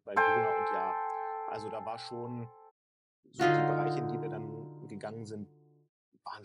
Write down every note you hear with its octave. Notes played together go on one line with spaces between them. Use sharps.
A4 C5 G5 G#5
D3 D#4 F4 F#4